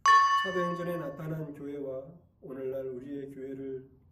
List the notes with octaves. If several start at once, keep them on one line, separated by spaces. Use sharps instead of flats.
C#6 A6